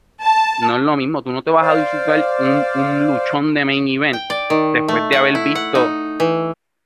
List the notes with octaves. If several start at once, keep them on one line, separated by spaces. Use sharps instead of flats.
A5
C5 D5 F5
G5
D5
D#3
A3
F#5
E4
F#5
D#4
E3